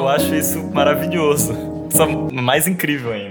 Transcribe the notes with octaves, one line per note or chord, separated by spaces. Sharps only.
F#2 D#3 F#3 C#5
F#2 D#3 F#3 D#5
E1 D#2 D#3 G#3
E1 D#2 D#3 G#3